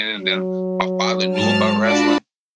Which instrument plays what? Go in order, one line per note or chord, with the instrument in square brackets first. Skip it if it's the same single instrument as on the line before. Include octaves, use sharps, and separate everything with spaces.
[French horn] F#3
[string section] G#2 A5 F6
[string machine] D4 F4 B5 [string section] F#4 D5 A5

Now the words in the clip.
And then my father knew about wrestling,